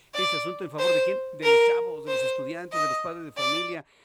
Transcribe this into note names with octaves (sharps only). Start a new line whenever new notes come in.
D5
C5
A#4
C5
D#5
D5